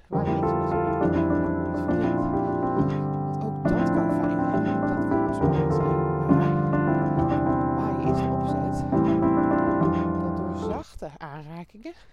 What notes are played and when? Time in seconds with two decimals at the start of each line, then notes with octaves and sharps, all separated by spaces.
0.12 F2 D3 G3 G4 A#4
0.27 E4 G4
0.43 F4 A4
0.71 F4 A4
0.86 E4 G4
1.01 F2 E3 G3 D4
1.15 C4 E4
1.30 D4
1.45 D4
1.74 D4
1.88 A#2 F3 D4
2.03 C4 E4
2.18 D4 F4
2.33 E4 G4
2.47 D4 F4
2.63 C4
2.76 G2 D3 G3
3.65 A2 F3 D4
3.79 C4 E4
3.94 C4 E4
4.09 D4
4.23 D4
4.39 C4
4.52 A2 E3 G3 D4
4.68 C4
4.83 D4
4.97 C4 E4
5.11 E4 G4
5.26 E4 G4
5.41 E2 D3 F3 G4 A#4
5.56 G4 A#4
5.70 F4 A4
5.80 F4
5.85 E4 G4
6.29 G2 D3 F3 D4 F4
6.73 D4 F4
6.87 C4 E4
7.02 D4
7.17 E2 C3 E3 G3 C4
7.31 D4
7.46 C4 E4
8.05 E2 C3 G3 C4
8.49 D4
8.92 A2 E3 G3 C4 E4
9.08 C4 E4
9.22 C4 E4
9.37 D4
9.51 D4 F4
9.66 E4 G4
9.81 F2 E3 G3 D4 F4
10.62 A4